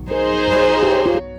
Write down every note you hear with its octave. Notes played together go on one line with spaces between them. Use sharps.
D#4 G#4 A#4 C5
G4
F4